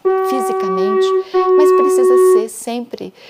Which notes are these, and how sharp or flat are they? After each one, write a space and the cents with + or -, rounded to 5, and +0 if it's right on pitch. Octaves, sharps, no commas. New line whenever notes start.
F#4 +45
F#4 +5